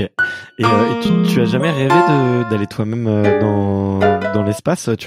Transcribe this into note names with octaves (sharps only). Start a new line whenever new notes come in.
F#6
A#3 D6
F3 G#3
C#5 C#6
F4 A5
D4 G4 G#4 D5
G#4 B4 D5 F5
B4 E5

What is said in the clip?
Et, euh, tu, tu, as jamais rêvé de d'aller toi-même euh, dans dans l'espace, tu